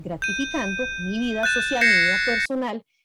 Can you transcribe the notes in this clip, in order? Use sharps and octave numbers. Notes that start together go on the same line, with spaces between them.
G6 D#7
F#6 G6 A6 E7
G6 G#6 A#6 C7 C#7 E7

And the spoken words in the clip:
gratificando mi vida social, mi vida personal.